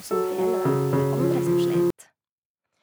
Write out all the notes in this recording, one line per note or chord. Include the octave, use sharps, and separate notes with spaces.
F#3 A4
F#3
C#3
C#3
F3
F3
F3